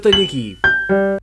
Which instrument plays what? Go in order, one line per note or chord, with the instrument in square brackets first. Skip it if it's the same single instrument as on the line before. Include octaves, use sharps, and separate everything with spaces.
[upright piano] F#7
G6
G3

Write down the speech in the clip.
tenho aqui